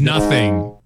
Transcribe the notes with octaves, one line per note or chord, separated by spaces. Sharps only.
G#2